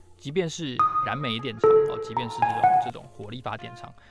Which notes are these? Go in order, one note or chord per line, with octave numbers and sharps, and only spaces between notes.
D#6
A4
A#5
G#5
F#5